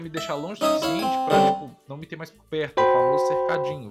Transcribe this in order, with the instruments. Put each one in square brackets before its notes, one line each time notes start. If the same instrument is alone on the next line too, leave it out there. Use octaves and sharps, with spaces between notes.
[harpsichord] E5
C#4 D#4 E5 G#5 D#6
E4 C#5 F5
C4 G#5
D3 G3 C4 C#4
[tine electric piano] F#4 C5 G5 B5